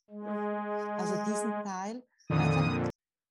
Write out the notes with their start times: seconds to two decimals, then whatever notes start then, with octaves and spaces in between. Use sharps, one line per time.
0.10 G#3
2.30 F2 A#2 D3 D#3 D#6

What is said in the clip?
Mhm. Also diesen Teil einfach,